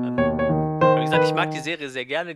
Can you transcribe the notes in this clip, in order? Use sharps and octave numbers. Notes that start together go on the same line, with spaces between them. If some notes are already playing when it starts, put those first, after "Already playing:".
Already playing: B2
D#2 C#5
C#5
D#3
D#3 C5
D#3 B4